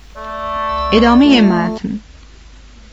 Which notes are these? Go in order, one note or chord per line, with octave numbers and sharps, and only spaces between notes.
A3 D5
C2 E5
A3 F4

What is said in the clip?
ادامه متن.